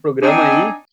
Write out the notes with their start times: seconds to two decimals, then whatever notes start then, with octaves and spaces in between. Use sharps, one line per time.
0.22 C4 D4 D#4 G#5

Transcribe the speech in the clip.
programa aí,